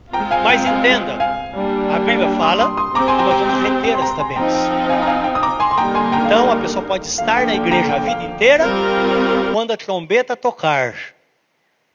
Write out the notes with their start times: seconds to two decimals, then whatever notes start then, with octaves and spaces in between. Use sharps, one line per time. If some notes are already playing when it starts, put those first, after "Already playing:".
0.13 G#3 C4 F4 G5 A#5
0.31 F5 G#5
0.49 G5
0.66 F5 G#5
1.20 F5 G#5
1.55 G3 A#3 D4
2.08 F5
2.25 G5
2.42 C6 D#6
2.61 C6 D#6
2.77 C6 D#6
2.95 G#3 C4 G4 C5 A#5 D6
3.08 G#5 C6
3.19 G5 A#5
3.31 G5 A#5
3.49 G5
3.66 G5
3.84 G5
3.95 C6
4.01 G5 A#5
4.19 G#5 C6
4.36 F3 C4 D#4 G5 A#5
4.54 G5
4.71 G5
4.89 F5 G#5
5.02 A#5
5.07 F5 G#5
5.24 G5
5.35 D#6
5.43 A#5 D6
5.60 G#5 C6
5.71 C6
5.77 D3 G3 A#3 D#4 A#4 G5 A#5
5.95 G#5 C6
6.12 G5 A#5
6.25 F5
6.36 F5
7.18 D3 F3 A#3 F5
7.37 G5
7.54 G5
7.71 G5 A#5
7.89 G5
8.07 F5
8.60 G3 C4 F4 A#4